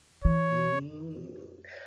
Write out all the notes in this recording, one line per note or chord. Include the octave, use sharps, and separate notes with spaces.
E3 C#5